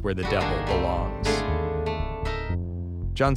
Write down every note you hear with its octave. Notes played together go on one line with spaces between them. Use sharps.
G3 F#4 A4
D#3 A#3 D4 G#4
G3 A3 C4
D3 G#3 A3 E4 F4 G#4
A3
D#4 A#4 E5